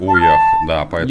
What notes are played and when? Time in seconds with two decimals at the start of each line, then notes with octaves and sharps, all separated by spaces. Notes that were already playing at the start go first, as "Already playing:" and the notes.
0.08 A5
0.14 F6
0.20 A5